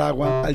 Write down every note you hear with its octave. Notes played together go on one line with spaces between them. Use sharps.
C3